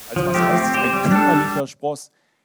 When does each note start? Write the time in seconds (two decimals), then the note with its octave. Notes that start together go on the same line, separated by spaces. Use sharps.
0.16 F3
0.34 A3 C4 G4
0.54 C4
0.74 G4 C5
0.93 G3
1.12 D4 A4
1.31 G3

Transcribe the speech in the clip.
Also was heißt es, ein kümmerlicher Spross?